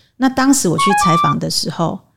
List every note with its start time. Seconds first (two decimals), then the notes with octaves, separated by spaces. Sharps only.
0.79 C#6
0.90 G#5
1.01 D6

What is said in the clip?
那当时我去采访的时候，